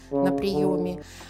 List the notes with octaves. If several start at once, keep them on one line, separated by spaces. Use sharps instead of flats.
C#3
D3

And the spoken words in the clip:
на приеме.